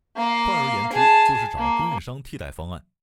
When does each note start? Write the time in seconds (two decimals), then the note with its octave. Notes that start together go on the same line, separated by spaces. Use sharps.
0.17 A#3 F5
0.92 G#4 A5
1.57 A#3